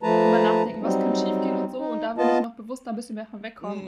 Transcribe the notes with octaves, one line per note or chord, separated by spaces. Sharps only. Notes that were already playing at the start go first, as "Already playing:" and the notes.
F3 A3 B4 A5 A#5
F#3 G3 C4 D#4
D#4
B3 F4 D#5 A5